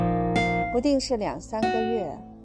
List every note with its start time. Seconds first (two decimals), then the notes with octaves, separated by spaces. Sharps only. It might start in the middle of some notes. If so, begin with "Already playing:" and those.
Already playing: A#2 F3 A#3 D#4
0.36 F5
1.63 F#4